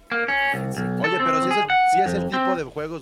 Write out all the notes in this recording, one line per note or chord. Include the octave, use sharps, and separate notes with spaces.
A#3
C#4
C2
B1
A4
C4
G#4
F#5
F2
C4